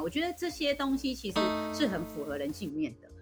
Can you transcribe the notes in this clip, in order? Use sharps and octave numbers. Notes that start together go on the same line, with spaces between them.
A3 D#4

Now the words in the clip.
我觉得这些东西其实是很符合人性面的。